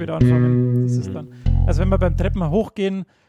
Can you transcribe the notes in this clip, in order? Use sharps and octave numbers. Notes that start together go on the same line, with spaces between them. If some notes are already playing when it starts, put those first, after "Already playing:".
B2
F1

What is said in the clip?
wieder anfangen. Das ist Mhm. dann. Also wenn man beim Treppen hochgehen